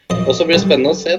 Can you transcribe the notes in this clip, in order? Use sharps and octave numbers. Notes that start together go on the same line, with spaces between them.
F2 D#5
D3 G3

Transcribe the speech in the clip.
Og så blir det spennende å se